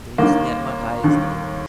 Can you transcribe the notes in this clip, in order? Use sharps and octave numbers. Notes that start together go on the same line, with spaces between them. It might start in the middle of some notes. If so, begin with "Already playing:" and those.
D#2 D#3 A#3
D#2 D#3